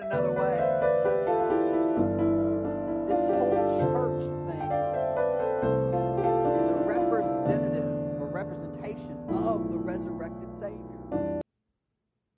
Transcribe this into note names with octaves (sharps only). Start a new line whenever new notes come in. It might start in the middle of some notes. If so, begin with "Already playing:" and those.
E5
E2 D3 A3 B4 D5
B4 D5
F5
C5 E5
B4 D5
G4 B4
F4 A4
F4
E4 G4
E4
G1 G2 E3 D4
E4
E4
D4
E4
D4 F4
G4
D4 F4
G4
F4 A4
F2 D3 F3 A4 C5
G5
D5 F5
C5 E5
B4 D5
A4 C5
C2 C3 E3 A3 A4 C5
F4 A4
G4
F4 A4
D4
E4
D4
F4
E4
F4
E4
E2 D3 A3 D4
B1 A2 F3 A3 E4
F2 E3 G3 D4